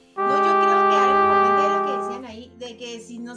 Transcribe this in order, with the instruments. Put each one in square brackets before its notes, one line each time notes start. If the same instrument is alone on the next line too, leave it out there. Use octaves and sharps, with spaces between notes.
[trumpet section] G#3 G4